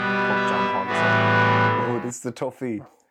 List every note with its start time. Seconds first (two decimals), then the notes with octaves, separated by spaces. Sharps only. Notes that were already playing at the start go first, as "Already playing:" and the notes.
Already playing: B2 G3 B3
0.35 E5
0.86 A2 E3 G3 B3 F#4